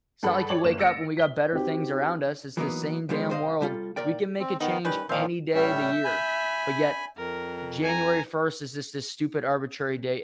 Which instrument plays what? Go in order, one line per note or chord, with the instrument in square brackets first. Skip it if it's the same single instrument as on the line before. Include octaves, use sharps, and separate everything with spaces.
[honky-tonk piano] G2 G#4 A4 F#5 B5
C#5 D5 F#7
F#1 A#3 E7
E6 A6 A#6 C#7 D7
[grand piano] B6 G7
C4 D#4 F#4 G4
[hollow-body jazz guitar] E3 F#3 A#3 B3 D#4 A#4
B2 D3 F3 G#3 B3
C2 G2 C5 D#5 F5
C3 G3 F4 A4
A#2 A#4 D5 G5
[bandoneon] C4
[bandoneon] D#3 B3 [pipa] D#4
[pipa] D#3 C#4 B4 [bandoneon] G3
[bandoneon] A#2 D#3 F3 [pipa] C4 F5
[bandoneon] A2 G3 C#4 [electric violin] E5 G6
[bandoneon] G#5 B5
[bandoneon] F2 [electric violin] A#4
[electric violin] G#5 A#5